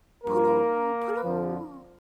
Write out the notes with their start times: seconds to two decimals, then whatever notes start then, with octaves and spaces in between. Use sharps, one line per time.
0.24 G2 F3 A#3 A#4
1.23 F2 D3 F3